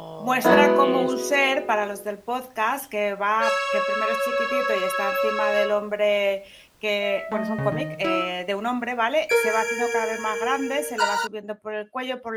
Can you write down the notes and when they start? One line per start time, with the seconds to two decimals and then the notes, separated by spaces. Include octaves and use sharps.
0.45 F#3 G#3 A#3 B3 E4
3.40 C#5 E6
7.01 E5
7.31 A3 D#5
7.58 C#3
7.72 D#3
8.04 E4 E6
9.29 A#4 G#6 D7
10.98 A#5 B5 F6 F#6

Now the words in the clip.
Muestra como es- un ser para los del podcast que va, que primero es chiquitito y está encima del hombre que, bueno, es un cómic eh, de un hombre, ¿vale? Se va haciendo cada vez más grande, se le va subiendo por el cuello, por